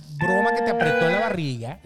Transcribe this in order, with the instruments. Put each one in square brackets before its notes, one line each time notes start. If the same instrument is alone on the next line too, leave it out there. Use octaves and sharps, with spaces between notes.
[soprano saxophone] A#3 [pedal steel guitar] A5
[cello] B4 [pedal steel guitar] G5 G#5